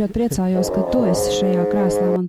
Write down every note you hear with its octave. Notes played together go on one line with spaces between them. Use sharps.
G#2
F2
F#2
F2
F#2
G#2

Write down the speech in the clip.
ļoti priecājos, ka tu esi šajā krēslā man